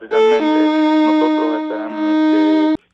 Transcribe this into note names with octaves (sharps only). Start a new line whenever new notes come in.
A4
D#4
D#4